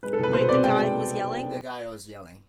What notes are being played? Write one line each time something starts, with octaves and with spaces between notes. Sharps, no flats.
G#3 B4
A4
C2 B4
B2 C5
C4 D5
G#3 G5